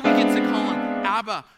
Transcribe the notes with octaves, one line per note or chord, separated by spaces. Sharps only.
G#3 B3 C4 D4 E5 F5